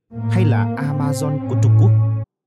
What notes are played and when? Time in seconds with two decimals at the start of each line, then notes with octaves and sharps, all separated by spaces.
0.12 A2 A#3
0.78 C4
1.44 A2 C#4